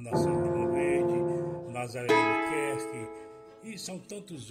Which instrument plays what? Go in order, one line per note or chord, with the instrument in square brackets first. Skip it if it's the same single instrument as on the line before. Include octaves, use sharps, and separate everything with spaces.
[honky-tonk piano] F#1 D#2 B2 [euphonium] F3 [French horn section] F4
[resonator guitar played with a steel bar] E4 G#4 A4